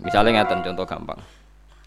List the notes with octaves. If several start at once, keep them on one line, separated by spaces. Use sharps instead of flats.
F5
D#4
E4
F#4
F5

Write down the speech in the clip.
Misalnya ngeten contoh gampang.